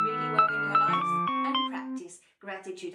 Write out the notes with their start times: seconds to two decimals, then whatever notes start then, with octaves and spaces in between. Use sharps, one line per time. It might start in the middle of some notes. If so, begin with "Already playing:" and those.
Already playing: D#3 E6
0.09 B3
0.39 E6
0.48 D3 F6
0.75 E6
0.88 F3
0.93 C#6
1.01 D6
1.28 C4 C#6
1.55 C6